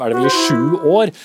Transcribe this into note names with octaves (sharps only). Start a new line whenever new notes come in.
F#4
C5
E4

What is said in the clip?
er det vel i sju år.